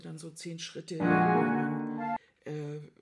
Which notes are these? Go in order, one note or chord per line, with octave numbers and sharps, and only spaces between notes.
F2 A#2 G#3 D4 F#4 G#5
G#4 F#5
D3 D#3 A#3
F5 A5